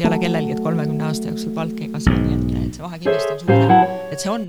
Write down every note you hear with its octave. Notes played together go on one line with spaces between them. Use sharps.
F#3 A3
B1 G#2
G#4 A4 C5 C#5 E5
A2 C#4 G4 C5 F5 A#5
F2 F#3 E4 F#5 A5
C#5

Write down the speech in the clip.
ei ole kellelgi, et kolmekümne aasta jooksul palk ei kasva, nii et, et see vahe kindlasti on suurem. et see on